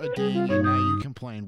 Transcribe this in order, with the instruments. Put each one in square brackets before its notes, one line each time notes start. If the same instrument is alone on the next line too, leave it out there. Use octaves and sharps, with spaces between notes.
[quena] B4
[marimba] G3 [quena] G#4
[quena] F4
[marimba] G2 D#4 G#6 [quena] C#5
[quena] D#6 [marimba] G6